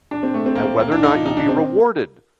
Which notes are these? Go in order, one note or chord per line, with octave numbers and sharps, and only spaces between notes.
D4
C4
A3
C4
A#3
C4
A#3
D4
D#4
F4
D#4
D4
C4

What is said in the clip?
and whether or not you'll be rewarded